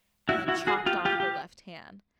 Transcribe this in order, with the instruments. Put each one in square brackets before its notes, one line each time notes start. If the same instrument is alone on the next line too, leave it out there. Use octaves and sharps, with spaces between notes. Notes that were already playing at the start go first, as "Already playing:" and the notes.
[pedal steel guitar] E4 F#4
E4 F#4
F#4 G#4
F4 G4
F4 G4
G4